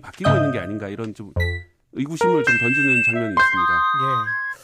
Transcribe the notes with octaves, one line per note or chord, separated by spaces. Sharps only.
G#2 C#3 D#5 E5 D#6 G6
F2 B6
A#4
G6 C7 E7
E5
C6 G6 C7
D#6
G#6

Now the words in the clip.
바뀌고 있는 게 아닌가 이런 좀 의구심을 좀 던지는 장면이 있습니다. 예.